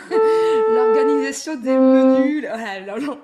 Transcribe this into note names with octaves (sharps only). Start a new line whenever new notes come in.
A4
C4